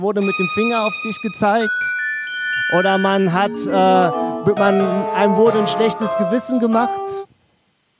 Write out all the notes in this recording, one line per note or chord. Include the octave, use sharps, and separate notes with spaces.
D#6
F#6
D7
A6
G7
F7
G#6
A#3 G#4
D4
C4 B4
F#5 A5 C6 D6
B3 E4 A4 E5 G#5
D#5 E5 F#5
G#3 A3
F3 G#3 D4 F4
C5 E5
G4